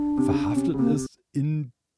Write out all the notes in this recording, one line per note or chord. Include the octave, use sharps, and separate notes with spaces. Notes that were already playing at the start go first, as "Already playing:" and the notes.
Already playing: D4
C3
C#3
C3 C#4
C#3
C3 A#3